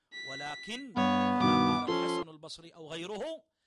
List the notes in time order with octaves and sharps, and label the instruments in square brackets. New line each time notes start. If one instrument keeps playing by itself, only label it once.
[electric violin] B6
[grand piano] G2 [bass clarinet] B3 [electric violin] C#5
[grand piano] G2 B2 D#3 [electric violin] D6
[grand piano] F3 A4 [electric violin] C#4 C6